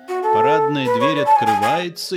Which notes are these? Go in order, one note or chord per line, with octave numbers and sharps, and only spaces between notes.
F#4
A4
B4
C#5
D5
A5
G#5
G#5
G#5